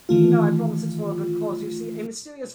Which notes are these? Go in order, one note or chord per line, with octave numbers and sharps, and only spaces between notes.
D#3 E3 A3 F4